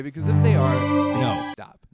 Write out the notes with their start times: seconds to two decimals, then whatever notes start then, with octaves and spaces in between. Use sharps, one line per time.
0.16 G2 D3
0.54 D4 C5 B5 D6
1.07 G5 G#5 B5